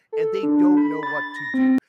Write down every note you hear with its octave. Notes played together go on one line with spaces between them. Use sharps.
A4
D4
B5
A6
A#6
C4